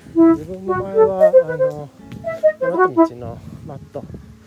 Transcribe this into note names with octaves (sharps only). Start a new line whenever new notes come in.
E4
F#4
A4
D#5
C5
B4
C5
E5
D#5
C5
E4
F#4
E4